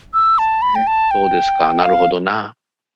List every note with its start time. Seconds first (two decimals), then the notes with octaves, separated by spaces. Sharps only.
0.14 E6
0.38 A5
0.62 B5
0.75 G5
0.87 A5
1.11 G5
1.83 F5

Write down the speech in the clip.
そうですか。なるほどな。